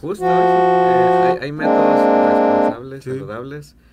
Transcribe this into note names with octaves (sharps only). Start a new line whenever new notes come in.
F3 F#4
G#3 A#3 C4 D4